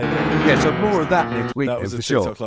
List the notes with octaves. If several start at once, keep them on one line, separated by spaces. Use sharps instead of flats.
D2 D3
E3
D#2 D#3
D#2 D#3
C#2 C#3
C2 C3
B1 B2
A#2
B2